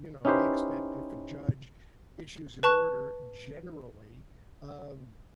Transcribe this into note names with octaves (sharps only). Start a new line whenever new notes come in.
C#4 D#4 E4 G4 B4 C5
B4 A5 C#6 F#6